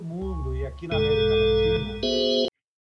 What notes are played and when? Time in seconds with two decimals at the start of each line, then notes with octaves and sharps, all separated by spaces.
0.22 C#2
0.92 A#1 G2 B2 G#3 A4
2.03 B3 F#4 G#4 C5 E5